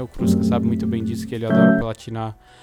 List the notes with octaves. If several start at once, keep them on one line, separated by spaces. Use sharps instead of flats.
F#2 A#2 G3 A3 C4
C#3 F#3 A3 C#4 E5 G6